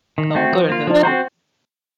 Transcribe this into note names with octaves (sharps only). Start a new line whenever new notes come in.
D#3
A3 C4 F#4
F3
A#3 F4
F3
C4 F#4 C5